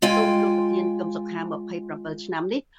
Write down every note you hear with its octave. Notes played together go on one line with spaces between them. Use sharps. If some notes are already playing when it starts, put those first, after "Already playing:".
G#3 F4 G5 G#5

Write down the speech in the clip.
ទោសលោកប្រធានកឹមសុខា 27ឆ្នាំនេះ